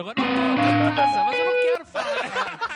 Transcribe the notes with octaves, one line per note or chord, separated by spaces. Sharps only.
C4 B4
D4 F5
G#5
B4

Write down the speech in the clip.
Agora não tô, eu tô em casa, mas eu não quero falar.